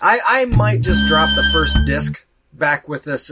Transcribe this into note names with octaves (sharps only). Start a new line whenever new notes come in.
A#2 D4
C#2 G6
D2